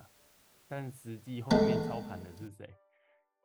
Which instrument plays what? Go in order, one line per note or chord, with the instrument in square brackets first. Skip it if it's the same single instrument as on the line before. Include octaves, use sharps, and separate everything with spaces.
[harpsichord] G#3 A3 B3